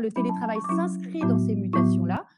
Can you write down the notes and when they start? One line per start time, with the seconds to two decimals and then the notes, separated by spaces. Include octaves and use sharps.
0.16 F#3 C#4 E4 B5
0.29 A5
0.42 A5
0.55 C#6
0.64 D6
0.69 F#3 C#4 E4 C#6
1.21 A2 F#3 B3 E4
1.73 A2 F#3 B3 E4 C#6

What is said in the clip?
le télétravail s'inscrit dans ces mutations-là,